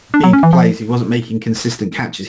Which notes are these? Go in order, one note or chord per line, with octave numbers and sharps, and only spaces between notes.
D4
F#3
C#4
E3
F3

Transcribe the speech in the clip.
big plays. He wasn't making consistent catches.